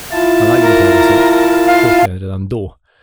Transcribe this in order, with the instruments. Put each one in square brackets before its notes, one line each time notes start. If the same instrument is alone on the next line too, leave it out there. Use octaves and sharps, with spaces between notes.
[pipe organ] E4 F4 A5
[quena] A#4
F5